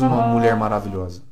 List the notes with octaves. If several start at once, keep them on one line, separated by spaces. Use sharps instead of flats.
C4
D#3
A#3